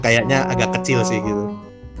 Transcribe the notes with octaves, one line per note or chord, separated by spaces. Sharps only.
F#3
F#3
G#3